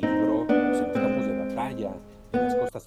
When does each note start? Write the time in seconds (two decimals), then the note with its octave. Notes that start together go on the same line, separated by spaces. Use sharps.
0.03 C4 D#4
0.49 B3 D4
0.95 G#3 C4
2.34 B3